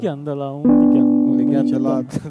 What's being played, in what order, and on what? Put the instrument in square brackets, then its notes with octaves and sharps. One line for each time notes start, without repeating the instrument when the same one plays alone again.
[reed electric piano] B3 D4